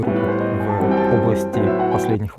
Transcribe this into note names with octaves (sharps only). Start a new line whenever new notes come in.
A2 G3 B3 B4
B4
C5
D#5
G5
A5
F#2 E3 G3 C4 F#5
G5
A5
G5
A2 F#3 B3 C5
E5
F#5
G5